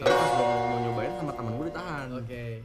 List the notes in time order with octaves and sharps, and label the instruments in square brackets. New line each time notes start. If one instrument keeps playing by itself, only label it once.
[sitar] A#2 F#4 [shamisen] B4 C#5